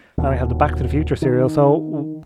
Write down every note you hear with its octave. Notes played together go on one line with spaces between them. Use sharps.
D#1 D#2 B2
D#3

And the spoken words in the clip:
and I have the Back to the Future cereal. So